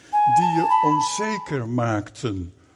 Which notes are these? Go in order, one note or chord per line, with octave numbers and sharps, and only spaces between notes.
G#5
A5
A5
B5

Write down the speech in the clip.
die je onzeker maakten